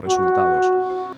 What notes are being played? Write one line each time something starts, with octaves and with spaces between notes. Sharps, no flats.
F#4